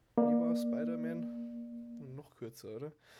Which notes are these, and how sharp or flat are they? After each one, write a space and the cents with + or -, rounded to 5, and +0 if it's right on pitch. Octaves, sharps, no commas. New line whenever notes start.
A#3 +20 D5 +25